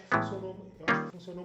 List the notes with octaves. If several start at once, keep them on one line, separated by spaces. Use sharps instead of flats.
A2 E3 G#3 B3
D#3 G3 A#3 C#4 F4